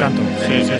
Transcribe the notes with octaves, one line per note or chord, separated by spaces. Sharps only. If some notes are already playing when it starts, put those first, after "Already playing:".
Already playing: G2 E3 G#3 B3 C5
D#5